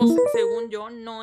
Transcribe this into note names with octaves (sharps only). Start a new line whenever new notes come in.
A#3
E4
B4
D5
A#4